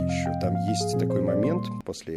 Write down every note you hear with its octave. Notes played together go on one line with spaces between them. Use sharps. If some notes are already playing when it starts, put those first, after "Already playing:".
Already playing: F2 C3 F3 C4 D#5
F5
G5
G#2 F3 A#3 F5
F5
F5
G#4
A#2 F3 C4 G#4
C5
D5
A#2 G3 A#3 C6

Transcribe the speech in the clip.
еще. Там есть такой момент после